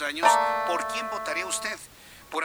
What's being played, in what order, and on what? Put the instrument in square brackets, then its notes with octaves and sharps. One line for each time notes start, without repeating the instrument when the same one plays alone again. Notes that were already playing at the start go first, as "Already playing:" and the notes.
[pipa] A3 A#3 D5 A#5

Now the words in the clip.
años, ¿por quién votaría usted? ¿Por